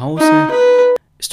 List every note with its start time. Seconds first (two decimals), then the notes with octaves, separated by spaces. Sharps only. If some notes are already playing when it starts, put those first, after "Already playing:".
0.18 D#4
0.51 B4